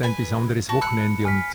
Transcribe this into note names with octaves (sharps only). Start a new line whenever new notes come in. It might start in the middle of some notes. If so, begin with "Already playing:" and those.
B4 G#5
F#4 A5
B5 E6 F#6 C#7
G#5 F6 B6